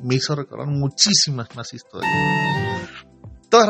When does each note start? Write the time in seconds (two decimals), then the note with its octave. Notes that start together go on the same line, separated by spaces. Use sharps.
2.02 D3 E3 F#3 A5 A#5
2.54 G2 A#2 F3 G4